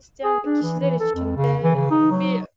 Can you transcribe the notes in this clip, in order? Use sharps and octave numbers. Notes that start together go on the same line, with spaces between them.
G#4
D4
E3
E3
A4
F2
C#3
E3
C#3
D#4
F#3